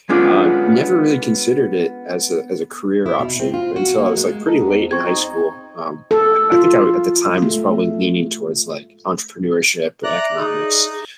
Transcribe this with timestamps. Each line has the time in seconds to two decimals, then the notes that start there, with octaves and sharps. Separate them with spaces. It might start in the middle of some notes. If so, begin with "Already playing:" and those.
0.09 G#3 B3 C#4 D4 F4
3.06 E4
3.19 B2
3.40 C4
3.54 F4
3.76 F#4
3.98 A#3
4.17 G#3
4.47 D#4 A4
4.59 E2
4.72 G#2
4.91 F3 C4 C#6 G#6
5.06 D#4
6.11 A4
6.52 F4
7.42 A3
10.04 D5 E5 A#5 F#6
10.39 D#4 G#4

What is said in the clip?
Uh, never really considered it as a as a career option until I was like pretty late in high school. Um, I, I, think I at the time was probably leaning towards like entrepreneurship, economics.